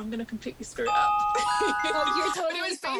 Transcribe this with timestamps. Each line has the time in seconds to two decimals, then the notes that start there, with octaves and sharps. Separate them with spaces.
0.85 G#5 D#6 E7 G7
1.46 B5 F#6 G#6
1.79 C7
1.96 D6 D#6